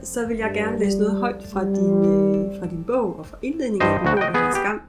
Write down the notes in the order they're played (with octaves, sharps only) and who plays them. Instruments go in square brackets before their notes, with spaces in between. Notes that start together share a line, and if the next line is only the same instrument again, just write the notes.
[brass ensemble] G2
G3
G3
[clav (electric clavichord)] G2 C5 D#5
D2 F#4
D#5 G5
B3 G#4
G4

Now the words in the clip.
så vil jeg gerne læse noget højt fra din, øh, fra din bog, og fra indledningen af din bog, der hedder Skam,